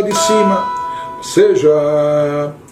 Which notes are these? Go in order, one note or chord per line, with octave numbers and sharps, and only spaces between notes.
B4 E5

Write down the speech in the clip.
de cima. Ou seja,